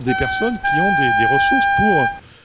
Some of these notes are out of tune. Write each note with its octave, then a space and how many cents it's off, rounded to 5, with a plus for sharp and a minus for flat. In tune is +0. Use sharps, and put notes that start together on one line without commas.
G5 -40
G5 +30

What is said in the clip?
des personnes qui ont des, ressources pour...